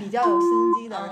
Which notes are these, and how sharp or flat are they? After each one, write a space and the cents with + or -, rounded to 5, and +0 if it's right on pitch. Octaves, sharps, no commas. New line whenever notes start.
F4 -25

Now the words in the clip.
比较有心机的人。